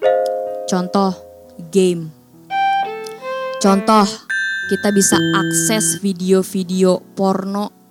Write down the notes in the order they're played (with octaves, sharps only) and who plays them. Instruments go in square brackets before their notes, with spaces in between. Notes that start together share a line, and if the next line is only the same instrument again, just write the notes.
[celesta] G#4 C5 D#5 F5
[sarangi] G5
A4
C5
A3
[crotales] G6 A6
[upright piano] E3 [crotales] G7